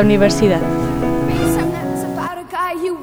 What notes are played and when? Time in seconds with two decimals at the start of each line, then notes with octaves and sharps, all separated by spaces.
0.01 C#3
0.22 E3 B3 E4
0.41 C#3
0.61 E3 B3 E4
0.81 C#3
1.01 E3 B3 E4
1.21 C#3
1.40 E3 B3 E4
1.61 B2
1.81 F#3 C#4 F#4
2.00 B2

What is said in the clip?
universidad. You